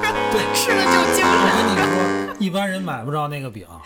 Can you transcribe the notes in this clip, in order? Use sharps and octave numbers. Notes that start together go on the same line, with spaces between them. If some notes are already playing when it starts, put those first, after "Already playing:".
Already playing: G#2
B3 C#4
G2 A#3 C4
F2
E2
F2 G3 A3
F#2
G2 G#3 A#3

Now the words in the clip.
对吃了就精神。我跟你是，说，一般人买不着那个饼。